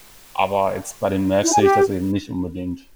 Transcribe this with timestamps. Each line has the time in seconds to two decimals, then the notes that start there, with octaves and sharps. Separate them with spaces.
1.45 E4
1.53 G#5
1.61 G4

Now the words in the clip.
Aber jetzt bei den Mavs sehe ich das eben nicht unbedingt